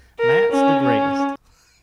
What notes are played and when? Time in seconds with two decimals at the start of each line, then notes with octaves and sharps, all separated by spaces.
0.19 A#4
0.52 C#4
0.82 C#4